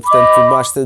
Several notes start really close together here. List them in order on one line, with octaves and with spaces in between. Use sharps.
B5 D6 D#5